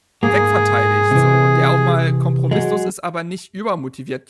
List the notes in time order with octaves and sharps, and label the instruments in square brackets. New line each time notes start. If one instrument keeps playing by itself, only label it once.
[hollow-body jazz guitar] G#2 A#3 [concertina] G#4
[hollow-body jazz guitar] C3 E3
F#3 G#3